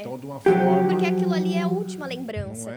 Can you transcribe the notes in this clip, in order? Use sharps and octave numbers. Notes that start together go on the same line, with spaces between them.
F3 F#3 G4